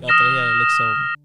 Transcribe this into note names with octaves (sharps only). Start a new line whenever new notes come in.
D#6 F6 A#6 E7 G7